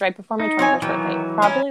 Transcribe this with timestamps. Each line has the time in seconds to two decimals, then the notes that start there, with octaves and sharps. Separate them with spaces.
0.40 D#4
0.59 C4 C#5 G#5
0.82 D#3 E3 F#3
1.42 C#4 D#4 E4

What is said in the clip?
right before my 21st birthday. Probably